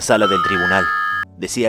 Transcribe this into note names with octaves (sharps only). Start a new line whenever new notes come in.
F6
E6
D#6
A6
G#6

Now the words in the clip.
sala del tribunal, decía